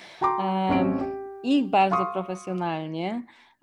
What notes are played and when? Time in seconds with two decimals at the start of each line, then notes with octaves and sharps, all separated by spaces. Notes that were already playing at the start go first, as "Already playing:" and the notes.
0.21 F#4 G5 A#5 C6 D6
0.69 A1 C4 C#4 D7
1.01 G4
1.91 F5 C6 C#6 D#6